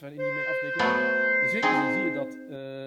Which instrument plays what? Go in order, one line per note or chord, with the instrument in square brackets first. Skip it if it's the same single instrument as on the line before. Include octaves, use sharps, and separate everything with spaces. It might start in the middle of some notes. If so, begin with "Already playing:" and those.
[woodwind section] C5
[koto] F#3 A3 B3
C4 D#4 G#4